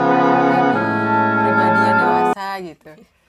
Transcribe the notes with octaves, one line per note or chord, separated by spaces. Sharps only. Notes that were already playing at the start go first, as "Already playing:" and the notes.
Already playing: C#3 F3 B3
B4
F#5
A2 G#3 C#4
A5
A5
F3 G#3 B3